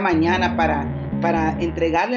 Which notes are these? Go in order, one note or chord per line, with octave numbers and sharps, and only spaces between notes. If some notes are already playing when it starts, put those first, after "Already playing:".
F#2
G#3
D#2 A#3
D#2
C#3
C#3 G#3
D#2
D#2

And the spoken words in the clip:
mañana para para entregarle